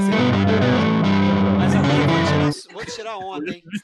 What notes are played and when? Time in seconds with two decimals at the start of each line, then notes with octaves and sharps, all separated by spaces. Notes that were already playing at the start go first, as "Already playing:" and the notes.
Already playing: G3
0.12 A3
0.19 G2 B2 B3
0.33 G3
0.47 G3 A3
0.61 B2 B3
0.75 E3 A3
1.04 G2 G3
1.32 F#2
1.61 C#3
1.84 C#4
1.89 F#2 D3 D4
2.01 D4
2.08 E3 E4
2.17 F#2
2.27 D3 D4